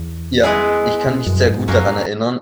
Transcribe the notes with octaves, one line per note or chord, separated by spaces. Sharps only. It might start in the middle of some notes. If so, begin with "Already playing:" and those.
Already playing: E2
G#3 B3 E4 G#4
B2
F#2
G#2
F#2 F#3 A#3 C#4